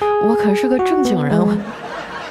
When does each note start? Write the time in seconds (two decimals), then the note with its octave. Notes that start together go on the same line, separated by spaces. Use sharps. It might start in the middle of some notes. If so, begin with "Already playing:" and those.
0.02 G#4
0.79 F#4
1.05 B3
1.31 G#3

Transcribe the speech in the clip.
我可是个正经人。